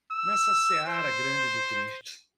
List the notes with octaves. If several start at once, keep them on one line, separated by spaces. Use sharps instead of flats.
E6
C5